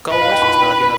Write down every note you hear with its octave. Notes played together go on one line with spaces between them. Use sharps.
B4 D#5
F5
G5
B5